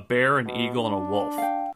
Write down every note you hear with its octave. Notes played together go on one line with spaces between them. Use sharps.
B2
D4
F5 G5